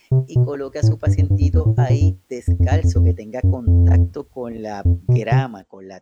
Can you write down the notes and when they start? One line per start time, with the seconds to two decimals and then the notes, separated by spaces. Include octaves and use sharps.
0.11 C3
0.36 B2
0.83 A2
1.06 G2
1.18 F#2
1.30 G2
1.41 F2
1.54 E2
1.65 A2
1.77 B2
1.90 A#2
2.01 F#2
2.48 F2
2.60 F2
2.71 F#2
2.84 F2
2.96 F2
3.43 F#2
3.67 F2
4.85 F2
5.09 B2
5.32 C3